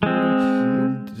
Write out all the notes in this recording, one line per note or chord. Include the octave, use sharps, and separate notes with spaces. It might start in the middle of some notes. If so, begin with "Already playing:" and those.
G#3 C4